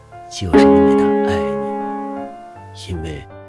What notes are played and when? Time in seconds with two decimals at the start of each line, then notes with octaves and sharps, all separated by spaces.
0.53 G#3 C#4